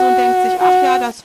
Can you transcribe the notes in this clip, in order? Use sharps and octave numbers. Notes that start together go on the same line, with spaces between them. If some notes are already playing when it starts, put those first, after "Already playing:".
Already playing: F#4
F#4